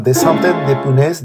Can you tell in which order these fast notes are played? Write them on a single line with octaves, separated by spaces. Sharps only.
F4 A4 C#4 A3 G#3